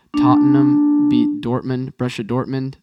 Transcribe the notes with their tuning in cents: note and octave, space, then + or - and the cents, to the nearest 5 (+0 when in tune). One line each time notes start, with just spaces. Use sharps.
A#3 +0 D4 +0